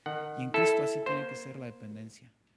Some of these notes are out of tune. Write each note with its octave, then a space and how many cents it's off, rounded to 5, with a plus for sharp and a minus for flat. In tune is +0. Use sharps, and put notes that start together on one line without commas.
D#3 -30 F#5 +10
E4 +0 A4 -10
A#3 +25 C5 +0